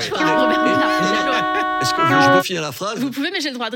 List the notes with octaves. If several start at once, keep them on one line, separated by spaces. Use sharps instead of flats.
D#4 F#4
E4
C#4 F#4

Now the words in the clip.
choix, Attendez. Robert Ménard. C'est la loi. Est-ce que vous- je peux finir la phrase Vous pouvez, mais j'ai le droit de